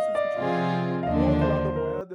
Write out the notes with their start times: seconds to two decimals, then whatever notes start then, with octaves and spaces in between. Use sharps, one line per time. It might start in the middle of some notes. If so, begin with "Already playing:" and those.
Already playing: D#5 F5
0.15 D5
0.38 C3 F3 C4 F4 G#4 F5
1.03 F5
1.07 D#2 D3 F3 A#3 D4 D#5
1.41 C5
1.76 A#4